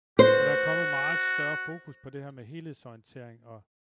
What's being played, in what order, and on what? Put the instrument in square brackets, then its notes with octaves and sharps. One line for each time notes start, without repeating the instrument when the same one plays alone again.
[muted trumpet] F#4 [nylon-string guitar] C5